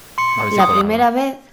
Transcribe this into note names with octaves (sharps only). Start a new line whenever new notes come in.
C6 C#7
D#6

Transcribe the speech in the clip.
La primera vez,